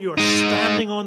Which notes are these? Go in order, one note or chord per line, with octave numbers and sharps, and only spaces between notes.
G#3 D#4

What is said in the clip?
you are standing on